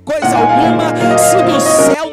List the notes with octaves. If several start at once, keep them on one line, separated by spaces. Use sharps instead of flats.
A#2 G#3 D#4 F#5
G#5
F5
A#2 F3 A#3 D#4
A#2 F#3 A#3 F5
D#5
F5
F3 C4 D#4 D#5
C#5
D#5
C3 F#3 C#4 A#4